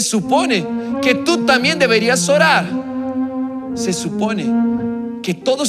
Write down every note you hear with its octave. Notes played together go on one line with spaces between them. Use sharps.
C4
A#3
C#4
A#3
F3
F3
C4
A#3
G#3
A#3
A#3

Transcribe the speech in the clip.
supone que tú también deberías orar. Se supone que todos